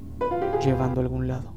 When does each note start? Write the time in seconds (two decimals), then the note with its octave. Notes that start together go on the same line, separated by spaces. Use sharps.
0.21 B4
0.31 F4
0.42 G4
0.53 G#4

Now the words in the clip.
llevando a algún lado.